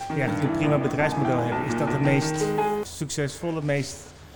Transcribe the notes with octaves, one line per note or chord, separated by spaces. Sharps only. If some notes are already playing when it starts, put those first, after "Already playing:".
Already playing: G5
D#3
G2
E3
A#1
A#1
G#1 A5
G#5
E3
G5
G#1 G#5
B1 A5
A#2
B1
D#3
D#3
G#3
G#3 G#5